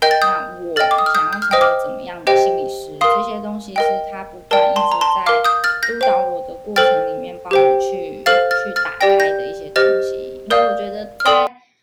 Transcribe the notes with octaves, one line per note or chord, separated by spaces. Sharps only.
A#4 D#5 G5 G6
A6
D#6 G6
A4 D#5 G5 F6 A6
D6
D#6
F6
D#6 G6
G6
F6
C5 D#5 G5 D#6
D6 F6
G4 C5 D#5 G5
A#4 F5 C6 D#6
A#4 D#5 G5
A#4 D5 G5 A5
A5 C6
A#5
A5 C6
A#4 F5 D6 F6
D#6 G6
F6 A6
G6 A#6
C5 G5
A4 C5 G5 F6 A6
G4 C5 G5
A4 C5 F5 F6 A6
F6 A6
F6 A6
G4 D5 G5 A#6
G6 A#6
G4 C5 D#5 F6 A6
A#4 D5 F5 D#6 G6
F6
A4 D5 G5 C6 D#6